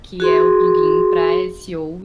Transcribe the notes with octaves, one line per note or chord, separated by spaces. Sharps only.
F#4 G#4 C6